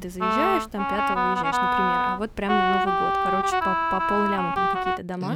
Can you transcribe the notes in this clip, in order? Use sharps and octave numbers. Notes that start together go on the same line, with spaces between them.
A3
C#4
C#4
B3
B3
C#4
B3
F#4
G4
G4
F#4
E4
E4
C#4
G4
F#4
F#4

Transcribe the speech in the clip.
ты заезжаешь, там пятого выезжаешь, например, а вот прям на Новый год. Короче, по, по полляма там какие-то дома.